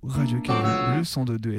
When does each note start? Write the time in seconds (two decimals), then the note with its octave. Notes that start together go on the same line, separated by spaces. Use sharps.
0.13 A#3 D4 E4
0.48 C#2 F#3 C4 A4 D6
0.63 C#3 F#4 E6